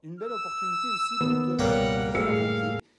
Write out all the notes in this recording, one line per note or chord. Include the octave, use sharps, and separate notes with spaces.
E6
D#3 B3
C#2 G#2 B2 G3 A#3 C#5 F#5
F#1 A2 G#4 F5 E6 C#7